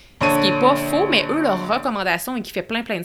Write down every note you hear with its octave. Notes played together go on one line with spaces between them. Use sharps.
A#1 D3 C#5 A5 D#7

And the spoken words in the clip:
Ce qui n'est pas faux, mais eux, leur recommandation et qui fait plein plein de